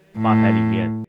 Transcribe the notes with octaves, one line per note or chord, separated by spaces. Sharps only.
A2